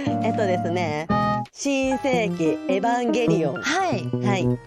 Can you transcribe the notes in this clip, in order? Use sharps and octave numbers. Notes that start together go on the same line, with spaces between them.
A2 F#3 A#3 D4 F5
E1 C#2 B2 G#3 D#5 G#5
G#5
F3
D#4
C4
D#4
E3
F6
B2
B2
B2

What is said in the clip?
えっとですね、新世紀エヴァンゲリオン。はい。はい。